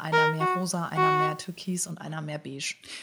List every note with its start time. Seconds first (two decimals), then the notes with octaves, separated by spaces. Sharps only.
0.13 A#4
0.40 F#4
0.96 F#4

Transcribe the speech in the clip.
Einer mehr rosa, einer mehr türkis und einer mehr beige.